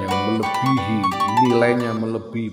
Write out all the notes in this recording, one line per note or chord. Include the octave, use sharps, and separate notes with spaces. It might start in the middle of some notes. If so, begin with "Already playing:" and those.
Already playing: B5
F#4 B4 D5
G4 B4 D5 C#6
B5
C#6
G4 B4 D5
C#6
G4 D5 D6
C#6
B5
A5
G4 D5 B5
D5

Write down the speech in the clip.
yang melebihi nilainya melebihi